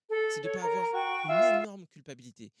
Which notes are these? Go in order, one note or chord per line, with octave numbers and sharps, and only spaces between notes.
A4
A4 C#5
A#4 A#5
F#4 G5 C#6
F4 E5 F5